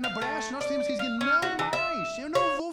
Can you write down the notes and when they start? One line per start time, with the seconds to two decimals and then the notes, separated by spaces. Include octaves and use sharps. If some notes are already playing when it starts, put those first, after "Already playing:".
0.04 F5
0.22 A3
0.61 D5
0.99 F5
1.21 C#4
1.42 F#4
1.59 E3
1.73 E5
2.35 C#5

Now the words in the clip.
na brecha. Nós temos que dizer: não mais. Eu não vou